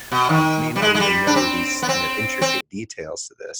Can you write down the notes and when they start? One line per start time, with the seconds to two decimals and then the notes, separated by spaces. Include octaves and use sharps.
0.12 B2
0.29 D#3
0.76 G3
0.82 G#3
0.95 G#3
1.00 G3
1.27 D4
1.36 C4
1.82 B3
1.89 C4
2.42 C4